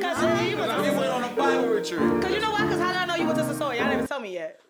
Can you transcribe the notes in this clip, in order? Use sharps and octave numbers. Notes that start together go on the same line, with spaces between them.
C2 A#2 F3
D#3 G3 D4
F3 C4 D#4 A#4
D#2 D3 F3 A#3
D2 D3 F3
C3 D#3 A#3 D#4
D#2 D#3 A3 C4 G4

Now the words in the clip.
got- Because he was We went on a Bible retreat. Cause you know why? Cause how did I know you went to Sosúa? Y'all didn't even tell me yet.